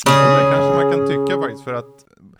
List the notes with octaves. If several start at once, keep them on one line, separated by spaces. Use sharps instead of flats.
C#3 G#4